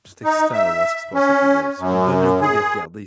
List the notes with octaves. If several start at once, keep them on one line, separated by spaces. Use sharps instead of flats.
D#4
E5
C#4
F#2
G#4